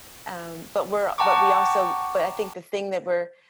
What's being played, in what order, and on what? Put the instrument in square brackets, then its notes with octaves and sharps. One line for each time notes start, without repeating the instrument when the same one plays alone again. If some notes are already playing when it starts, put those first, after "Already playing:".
[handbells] F#5 G5 A5 A#5 C#6 D6